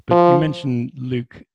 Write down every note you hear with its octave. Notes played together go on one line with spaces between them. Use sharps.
F3